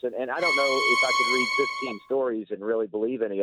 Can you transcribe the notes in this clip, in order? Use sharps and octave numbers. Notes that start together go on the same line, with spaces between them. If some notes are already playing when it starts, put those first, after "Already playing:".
C6 C#6 C#7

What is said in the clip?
and, and I don't know if I could read 15 stories and really believe any